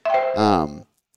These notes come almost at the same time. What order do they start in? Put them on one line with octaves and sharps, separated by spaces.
E5 G5 C5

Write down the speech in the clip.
Um,